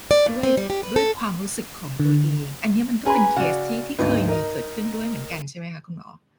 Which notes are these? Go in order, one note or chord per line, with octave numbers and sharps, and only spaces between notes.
D5
G2
C4
G3
G4
B4
A4
D3
C#4 G#4 B4 G#5 A#5 B5
C#3 F#4 D5 F#5
G#1 D2 D#4 B4
A#4 D#5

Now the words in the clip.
ด้วยด้วยความรู้สึกของตัวเอง อันนี้มันก็เป็นเคสที่ที่เคยมีเกิดขึ้นด้วยเหมือนกันใช่ไหมคะคุณหมอ